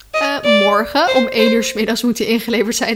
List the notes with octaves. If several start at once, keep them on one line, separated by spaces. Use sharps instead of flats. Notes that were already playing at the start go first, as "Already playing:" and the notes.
D#5
D5
C5
C5